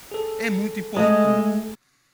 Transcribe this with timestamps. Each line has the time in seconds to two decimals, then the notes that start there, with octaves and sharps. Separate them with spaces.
0.12 G#4 A4
0.97 G#3 A3 D#5